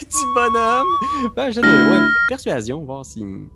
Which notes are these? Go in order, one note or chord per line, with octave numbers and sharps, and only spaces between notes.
C#6
D2 E4 F6 A#6